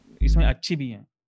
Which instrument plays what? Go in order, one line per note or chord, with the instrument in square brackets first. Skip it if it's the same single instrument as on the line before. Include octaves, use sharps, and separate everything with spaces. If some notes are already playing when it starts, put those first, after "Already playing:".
[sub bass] G#1